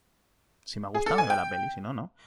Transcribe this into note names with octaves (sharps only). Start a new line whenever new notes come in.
G#4
A4
G#5
G5